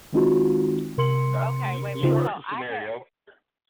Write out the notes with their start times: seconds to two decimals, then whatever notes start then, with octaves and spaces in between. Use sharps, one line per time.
0.13 D#3 G#3 C4 D#4 F4 F#4
0.98 C3 A#4 C6 C#7
2.03 C#3 D#4 F4 C5